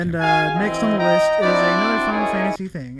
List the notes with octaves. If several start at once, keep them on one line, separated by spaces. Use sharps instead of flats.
F#4 G#4 F5 G#5
G#1 E3 C4 E4 D#5
D#5 G5 A#5
C4 D4 E4 F#4 C5 D5
C#4 D#4 E4 G#4 A#4 C#5